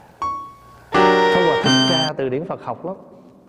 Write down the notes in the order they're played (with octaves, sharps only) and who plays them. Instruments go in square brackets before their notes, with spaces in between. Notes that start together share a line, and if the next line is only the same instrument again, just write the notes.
[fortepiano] C#6
[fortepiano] F#3 D4 G4 [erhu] A#4
[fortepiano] C3 [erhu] G6